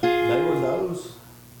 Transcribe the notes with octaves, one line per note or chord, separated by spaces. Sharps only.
F4 G#4